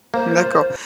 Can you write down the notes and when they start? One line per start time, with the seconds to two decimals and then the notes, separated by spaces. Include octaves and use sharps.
0.14 A#3 C5
0.38 F4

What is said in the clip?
D'accord.